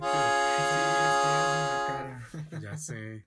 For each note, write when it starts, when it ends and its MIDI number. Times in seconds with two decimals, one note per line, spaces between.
0.02 2.12 61
0.02 2.12 65
0.02 2.12 68